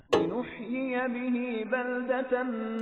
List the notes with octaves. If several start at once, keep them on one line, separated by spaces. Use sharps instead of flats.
F#2 D#3 G#4 A4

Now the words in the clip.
لنحيي به بلدة